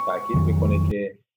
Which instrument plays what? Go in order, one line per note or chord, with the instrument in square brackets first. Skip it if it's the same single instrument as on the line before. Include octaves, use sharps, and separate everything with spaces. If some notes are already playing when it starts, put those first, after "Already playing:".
Already playing: [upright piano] C#6
[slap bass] F2 D#3 F#3